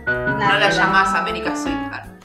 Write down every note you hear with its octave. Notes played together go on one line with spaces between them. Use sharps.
B2 F#6
C#3 F#6
D3 E6
E3 G6
F#6
G3 E6
G3
A3
D4
C#4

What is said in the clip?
no las la- llamás America Sweetheart?